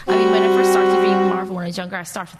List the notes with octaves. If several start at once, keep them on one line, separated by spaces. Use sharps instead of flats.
G3 C4 F#4